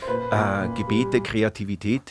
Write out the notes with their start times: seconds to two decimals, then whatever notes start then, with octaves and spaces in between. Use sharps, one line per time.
0.02 C5
0.08 A#2 B4
0.35 A#2
0.61 A#2
0.87 G3